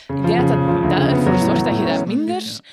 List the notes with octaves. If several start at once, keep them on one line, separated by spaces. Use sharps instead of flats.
C#3
F3
C#3
C#3
F3
D2
C#3
B3
F#3
A2
F#3
A2
C#4